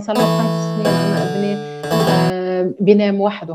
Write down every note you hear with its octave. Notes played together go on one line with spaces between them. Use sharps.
B3
E3 A3
B2 E3
D3
D3
E3 A3
D3 G3
B2 E3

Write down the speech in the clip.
صار لهم خمس سنين أنا ابني بينام وحده.